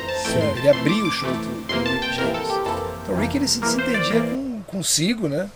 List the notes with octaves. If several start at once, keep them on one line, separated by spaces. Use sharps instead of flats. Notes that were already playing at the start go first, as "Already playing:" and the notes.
Already playing: F2 E3 A3 C5 A#5
A5
F2 E3 A3 G5
C6
A5
F2 E3 A3 C6
D6
D6
F2 E3 A3
F2 C3 E3 A#3 C6
A5
G5
F2 C3 E3 A#3 A#4
A4
G4
F2 C3 E3 A#3 A4
F2 C3 E3 A#3
E2 E3 A#3 A#4
C5
D5
E3 A#3